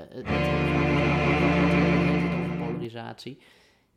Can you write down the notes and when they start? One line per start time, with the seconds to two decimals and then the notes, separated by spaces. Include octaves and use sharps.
0.25 D#2 D3 F3 B3 F4